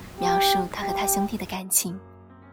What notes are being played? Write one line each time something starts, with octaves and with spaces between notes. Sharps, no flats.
G4
G4